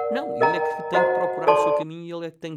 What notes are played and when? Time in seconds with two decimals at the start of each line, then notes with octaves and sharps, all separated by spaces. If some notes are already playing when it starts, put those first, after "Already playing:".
Already playing: A#4 D5 F#5
0.41 A#4 D#5 G5 A#5
0.94 F#4 C5 D#5 F#5 A#5
1.47 A4 D5 A5 C6